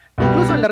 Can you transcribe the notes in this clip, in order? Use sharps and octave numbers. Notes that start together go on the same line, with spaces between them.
C2 B2 G3
D4